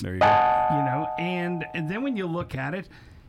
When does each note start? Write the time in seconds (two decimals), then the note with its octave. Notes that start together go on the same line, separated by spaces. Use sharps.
0.21 D#5 F#5 G#5 A5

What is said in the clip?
there you go. You know, and, and then when you look at it,